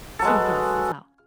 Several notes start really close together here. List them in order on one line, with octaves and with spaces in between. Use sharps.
A4 F#3 G#3 B4